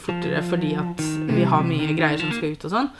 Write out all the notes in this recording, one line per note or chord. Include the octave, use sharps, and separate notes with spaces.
F3
D#3
C3
C3
D#3
D#3
F3
A#3